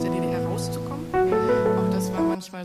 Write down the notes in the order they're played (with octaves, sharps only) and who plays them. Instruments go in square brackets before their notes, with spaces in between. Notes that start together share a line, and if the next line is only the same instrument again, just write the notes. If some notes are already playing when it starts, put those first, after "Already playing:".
Already playing: [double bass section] A2 E3 B3 [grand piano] E4
[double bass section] A2 F#3 A3 [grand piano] F#4
[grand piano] A4
B4
A4
E4